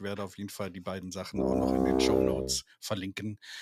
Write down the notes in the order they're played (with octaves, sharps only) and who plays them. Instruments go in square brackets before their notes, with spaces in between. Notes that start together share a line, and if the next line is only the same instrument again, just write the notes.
[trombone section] C2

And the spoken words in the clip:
werde auf jeden Fall die beiden Sachen auch noch in den Show Notes verlinken.